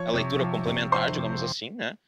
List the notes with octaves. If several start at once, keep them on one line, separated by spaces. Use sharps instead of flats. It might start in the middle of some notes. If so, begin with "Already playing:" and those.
Already playing: F3 C#5 C#6
C3
F3
C3
F3 C5 C6
C3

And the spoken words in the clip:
A leitura complementar, digamos assim, né?